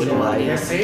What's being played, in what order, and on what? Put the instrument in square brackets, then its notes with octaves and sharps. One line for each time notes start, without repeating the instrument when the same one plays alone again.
[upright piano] G1 G2 D3 G#4 C5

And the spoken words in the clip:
sih. udah mulai. Messi